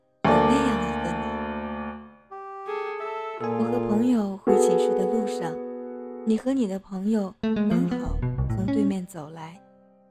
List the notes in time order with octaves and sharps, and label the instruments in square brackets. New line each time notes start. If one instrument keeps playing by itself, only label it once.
[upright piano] D2 A#3 A4 D5
[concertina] G4
[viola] G#4 A4
[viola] A4 [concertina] E5 E6
[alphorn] A#2 [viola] F4 [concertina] G#4 [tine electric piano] A4 G#5
[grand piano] B3 F#4 G#4 A4
[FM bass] A3
G#3
F3
B3
D#1
B2
C2
A2
C#4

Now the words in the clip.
有那样一个你。我和朋友回寝室的路上，你和你的朋友刚好从对面走来，